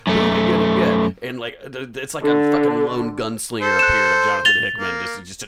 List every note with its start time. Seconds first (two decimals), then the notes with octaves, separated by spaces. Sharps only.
0.07 F#2 A3
2.21 D3 A4
3.62 A4 C5
3.79 F#6 E7
4.45 A6 F7 G7
4.78 A#3